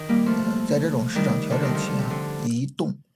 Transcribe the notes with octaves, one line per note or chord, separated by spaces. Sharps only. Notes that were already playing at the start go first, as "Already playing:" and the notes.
Already playing: D#3
G3 A#3
F3 A3
D#3 G3
D3 F3
C3 D#3
D3 F3
D3
C3
D3